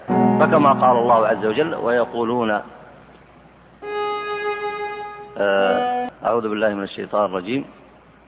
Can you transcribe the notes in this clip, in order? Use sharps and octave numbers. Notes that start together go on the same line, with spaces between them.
B2 F#3 G#3
G#4
B3